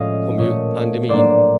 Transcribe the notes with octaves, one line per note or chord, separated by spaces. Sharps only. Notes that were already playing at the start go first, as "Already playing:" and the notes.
Already playing: A2 F3 G#3 C#4 D#5 F5
A#2 F3 A3 C#5 D#5
A2 F#3 A#3 D4 C5 D5